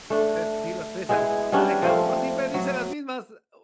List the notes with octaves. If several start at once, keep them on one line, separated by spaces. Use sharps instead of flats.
A3 D4
G#3 B3 E4 G#4
G3 B3 C#4 D4
F3 A3 A#3 C4
F#3